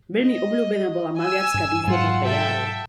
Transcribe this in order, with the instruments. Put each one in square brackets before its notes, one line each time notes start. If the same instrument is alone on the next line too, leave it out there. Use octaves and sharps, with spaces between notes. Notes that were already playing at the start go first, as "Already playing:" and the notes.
[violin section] D#5
G#5 E6
[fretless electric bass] G2
[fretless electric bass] G#2 F#3 [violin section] F4 F#5
[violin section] A4 E5 G5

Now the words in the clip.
Veľmi obľúbená bola maliarská výzdoba vejárov.